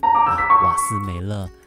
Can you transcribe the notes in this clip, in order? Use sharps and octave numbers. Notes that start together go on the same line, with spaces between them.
A#5
D6
E6
B6
C#6